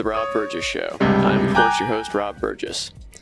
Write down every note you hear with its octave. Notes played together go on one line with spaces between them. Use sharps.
C#5 D#6
C#2 G2 C3 G3
G5 G#5 A#5 D6 F#6 G6